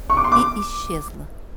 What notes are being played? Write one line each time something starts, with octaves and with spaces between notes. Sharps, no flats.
C#6
D6
C6
D6